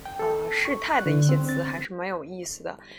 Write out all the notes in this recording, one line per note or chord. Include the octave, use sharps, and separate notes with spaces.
G5
A4
C#6
F#6
D3
C4
A6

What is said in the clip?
呃事态的一些词还是蛮有意思的。